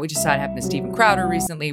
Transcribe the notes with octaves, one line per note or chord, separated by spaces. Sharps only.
C2 E5
C3 F#3
C2 F#5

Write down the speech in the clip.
We just saw it happen to Steven Crowder recently.